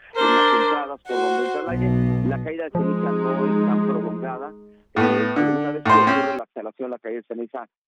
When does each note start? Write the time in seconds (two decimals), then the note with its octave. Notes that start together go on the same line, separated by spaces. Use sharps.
0.15 D4 A#4 C5
1.07 F#4 C5
1.69 B1 B2
2.75 F3 G#3 D#4
4.96 A2 B3
5.36 D3
5.85 A2 C5
6.07 C4 C#4 C5